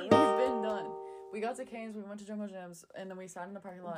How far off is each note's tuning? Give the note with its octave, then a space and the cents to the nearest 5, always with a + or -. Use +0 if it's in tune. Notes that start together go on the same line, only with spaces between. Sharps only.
G4 -20 A#4 -20 D#5 -15